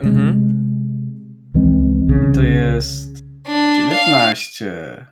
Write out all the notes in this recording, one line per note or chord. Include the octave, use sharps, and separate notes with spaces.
C3 G#3
C#2 E3 G#3 C4
C2 C#3
D4
F5